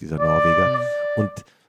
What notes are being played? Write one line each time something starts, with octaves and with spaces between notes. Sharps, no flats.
D5
D5